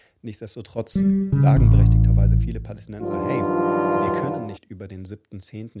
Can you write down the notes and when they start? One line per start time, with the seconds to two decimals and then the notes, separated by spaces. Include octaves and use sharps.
0.95 G3
1.32 C#3
1.56 A1
3.02 G2 D#3 F3 F#3 D4 F4